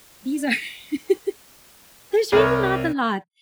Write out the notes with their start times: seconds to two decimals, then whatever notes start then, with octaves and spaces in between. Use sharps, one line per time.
2.32 C2 A#4 C#5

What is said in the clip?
These are, there's really not a lot